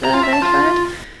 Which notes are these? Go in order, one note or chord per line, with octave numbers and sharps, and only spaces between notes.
A#5
F4
E5
A5
F4